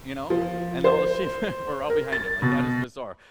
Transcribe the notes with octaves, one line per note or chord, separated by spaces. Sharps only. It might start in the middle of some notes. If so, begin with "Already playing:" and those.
F3
C5
A#4
A6
B2